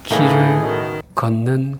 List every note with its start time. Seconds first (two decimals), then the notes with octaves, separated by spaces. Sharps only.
0.11 A2 C#3 E3 A3 A#3 D#4 G#4
0.62 B2 D#3